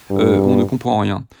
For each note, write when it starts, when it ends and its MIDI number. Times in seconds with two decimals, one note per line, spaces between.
0.10 0.63 43